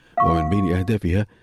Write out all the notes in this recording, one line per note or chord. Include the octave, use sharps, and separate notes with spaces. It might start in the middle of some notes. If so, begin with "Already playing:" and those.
F5 C#6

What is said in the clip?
ومن بين أهدافها